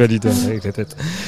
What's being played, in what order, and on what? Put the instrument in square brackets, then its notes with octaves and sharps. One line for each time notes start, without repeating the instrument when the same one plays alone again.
[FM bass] B3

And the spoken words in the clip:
valides euh, avec la tête.